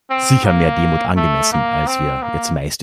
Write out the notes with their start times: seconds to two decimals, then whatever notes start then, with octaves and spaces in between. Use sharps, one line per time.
0.10 C4
0.45 A#3
1.16 A3
1.52 A#3
1.87 C4
2.22 A#3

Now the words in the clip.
sicher mehr Demut angemessen, als wir jetzt meist